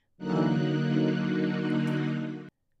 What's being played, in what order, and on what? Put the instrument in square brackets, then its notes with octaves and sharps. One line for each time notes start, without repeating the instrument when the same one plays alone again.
[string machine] D3 F#3 A#3 D#4 F#6